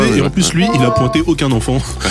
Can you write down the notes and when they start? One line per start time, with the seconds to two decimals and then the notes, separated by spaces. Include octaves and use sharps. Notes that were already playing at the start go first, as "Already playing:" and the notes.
0.61 A#3
0.68 F4
0.76 A#3
0.83 A3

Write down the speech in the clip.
Ouais, et en plus, lui, il a pointé aucun enfant.